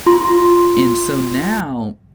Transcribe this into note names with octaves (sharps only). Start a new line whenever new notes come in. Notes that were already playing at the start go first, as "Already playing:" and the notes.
F4 C6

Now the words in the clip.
and so now,